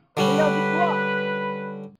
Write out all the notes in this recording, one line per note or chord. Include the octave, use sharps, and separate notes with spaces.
D3 G3 C#4 B4